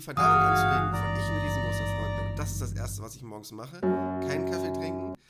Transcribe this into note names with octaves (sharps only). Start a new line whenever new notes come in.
G#1 G2 E3 F#4 G#4 F5 D#6
D5 A#5
F#2